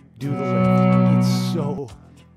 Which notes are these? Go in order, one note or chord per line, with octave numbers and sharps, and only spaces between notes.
B2 F#3